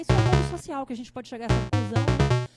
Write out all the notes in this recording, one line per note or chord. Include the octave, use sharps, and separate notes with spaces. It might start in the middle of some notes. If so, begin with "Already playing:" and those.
B1 B2
A2
B2
C#2 C#3
B1 B2
G#2
A2
B1 B2
C#2 C#3
B2